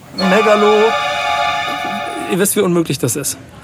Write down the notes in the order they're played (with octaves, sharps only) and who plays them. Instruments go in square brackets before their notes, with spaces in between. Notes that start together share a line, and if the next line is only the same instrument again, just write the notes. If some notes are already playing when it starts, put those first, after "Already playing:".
[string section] D5 F5 F#5 G#5 D6 D#6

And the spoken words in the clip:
Megalo, ihr wisst, wie unmöglich das ist.